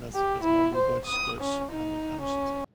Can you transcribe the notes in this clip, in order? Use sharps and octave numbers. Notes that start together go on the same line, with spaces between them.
G4
E4
C5
D#6
C#4
D#4
C#4